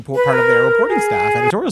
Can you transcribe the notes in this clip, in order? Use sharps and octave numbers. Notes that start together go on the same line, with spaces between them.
B4
A#4
G#4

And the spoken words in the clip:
part of their reporting staff, editorial